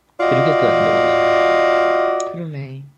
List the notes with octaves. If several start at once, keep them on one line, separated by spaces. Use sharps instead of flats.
F4 F#4 D5 D#5